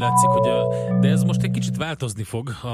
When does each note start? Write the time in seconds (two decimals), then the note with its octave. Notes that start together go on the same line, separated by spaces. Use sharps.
0.01 B2 F#3 F#5 B5
0.12 F#5 B5
0.23 C#5 F#5
0.34 A4 C#5
0.44 B4 E5
0.88 B2 F#3